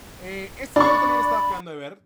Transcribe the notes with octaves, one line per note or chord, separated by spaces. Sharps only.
D4 B5 C#6